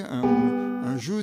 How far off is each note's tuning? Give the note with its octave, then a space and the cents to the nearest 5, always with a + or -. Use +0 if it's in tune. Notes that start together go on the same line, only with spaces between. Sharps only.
G3 +10 B3 +0 G4 +30